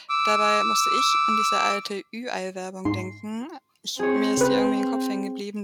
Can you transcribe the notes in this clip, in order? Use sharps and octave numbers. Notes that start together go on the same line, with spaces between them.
D6 E6
G#2 C6
C4 G#4 C#5
C#3 B4